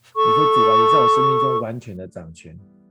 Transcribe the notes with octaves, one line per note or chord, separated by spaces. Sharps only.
A4 C#6